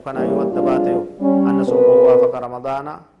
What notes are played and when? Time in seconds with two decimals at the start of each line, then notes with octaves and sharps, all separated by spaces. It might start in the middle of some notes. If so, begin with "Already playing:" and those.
0.14 A2 E3 G3 A#3 C#4 G4
0.50 G2 F#3 G#3 C4 D4 F4
1.20 G3 C#4
1.67 B2 C4 A#4 B4